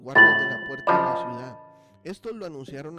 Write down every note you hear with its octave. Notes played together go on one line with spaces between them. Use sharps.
G#1 A2 F4 E5 A6 F#7
F#2 F3 D5 D#5 A5 B5